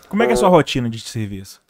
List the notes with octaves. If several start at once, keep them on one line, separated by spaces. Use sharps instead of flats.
B2